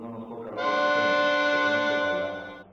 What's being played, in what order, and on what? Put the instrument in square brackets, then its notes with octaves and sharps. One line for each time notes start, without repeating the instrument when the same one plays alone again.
[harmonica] D4 C5 F#5